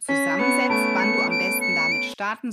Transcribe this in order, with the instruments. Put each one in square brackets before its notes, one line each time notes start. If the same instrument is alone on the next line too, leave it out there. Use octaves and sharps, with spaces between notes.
[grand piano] C#4 [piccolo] B6
[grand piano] B3 [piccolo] C#7
[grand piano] A3 [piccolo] D7
[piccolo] C#7
D7
C#7
D7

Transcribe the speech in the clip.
zusammensetzt, wann du am besten damit starten